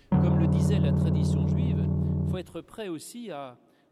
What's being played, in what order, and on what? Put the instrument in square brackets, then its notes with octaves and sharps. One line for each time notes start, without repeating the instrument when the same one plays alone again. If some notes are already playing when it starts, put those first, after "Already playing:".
[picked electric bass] F2 D3 F#3